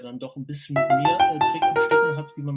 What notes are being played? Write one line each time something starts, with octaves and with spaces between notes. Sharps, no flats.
E5
F5
A5
G5
A5
G5
A#4
A#4